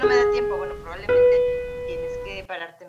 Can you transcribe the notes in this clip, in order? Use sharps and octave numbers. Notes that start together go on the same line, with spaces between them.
G#4
B4